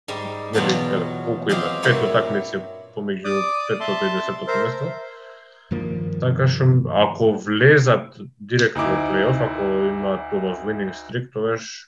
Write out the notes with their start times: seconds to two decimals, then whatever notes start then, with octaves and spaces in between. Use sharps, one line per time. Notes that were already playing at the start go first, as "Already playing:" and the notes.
0.08 G#2 G3 G#3
0.53 E2 B2 F#3 F4 A5 B5
1.49 F#3 G#3 C4 G4 G#4 F5
1.82 G2 A#2 F#3 E4 C#5 B5
3.25 D5 D6 D#6
3.80 E5 A5 C6
4.47 A#4 C5 E5
5.71 G2 D#3 F3 A#3
8.75 D2 D#4 E4 D6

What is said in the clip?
нели, еве, колку има, пет утакмици помеѓу петото и десетото место. Така што ако влезат директ во плейоф, ако имаат добар winning streak, тогаш